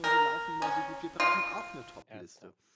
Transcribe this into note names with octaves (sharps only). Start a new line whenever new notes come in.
A#4
C#4
F4